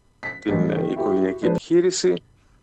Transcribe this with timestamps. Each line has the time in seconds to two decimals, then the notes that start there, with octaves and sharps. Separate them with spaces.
0.23 B6
0.49 A1 G3
0.77 D#3
0.96 E4 F#4 G4
1.42 F3 G#3 A#3 D4 B4 C5